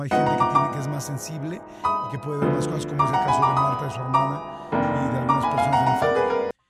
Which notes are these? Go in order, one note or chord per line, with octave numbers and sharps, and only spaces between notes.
G#2 F3 B3 D#4 D#5 F#5
F#5 A#5
A#5 D6
A#5 D6
B5 D#6
D2 D3 F3 B3
A#5 D6
F#5 A#5
G#5 B5
A#5 D6
B5 D#6
A#5 D6
F1 D#2 D#3 A#3 D4
A#5 D6
G#5 B5
F5 G#5
F#5 A#5
F#5 A#5
A#4 D5
G#4 B4
A#4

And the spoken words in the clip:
Hay gente que tiene que es más sensible y que puede ver más cosas, como es el caso de Marta, de su hermana y de algunas personas de mi familia.